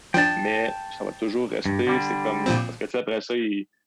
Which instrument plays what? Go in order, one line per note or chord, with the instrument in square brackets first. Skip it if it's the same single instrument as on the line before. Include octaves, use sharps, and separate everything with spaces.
[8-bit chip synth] F3 D4 [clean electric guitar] G5 A5
[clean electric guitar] G2
D3 G3
[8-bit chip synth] A#2 F3 C4